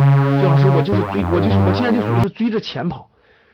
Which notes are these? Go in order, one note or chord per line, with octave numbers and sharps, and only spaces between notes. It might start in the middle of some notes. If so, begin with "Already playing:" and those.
Already playing: C#3
G#2
G2
F2
G2
G2
G#2
A#2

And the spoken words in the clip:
郑老师，我就是追，我就我现在就属于是追着钱跑，